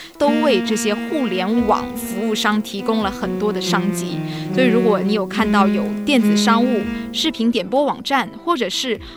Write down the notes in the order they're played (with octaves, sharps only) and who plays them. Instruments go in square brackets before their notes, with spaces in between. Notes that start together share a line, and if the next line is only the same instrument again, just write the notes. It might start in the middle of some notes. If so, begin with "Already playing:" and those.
[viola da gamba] A#3
A#3
A#3
B3
A#3
B3
F#3
F3
D#3
F#3
G#3
G#3
A#3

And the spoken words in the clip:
都为这些互联网服务商提供了很多的商机。所以，如果你有看到有电子商务、视频点播网站，或者是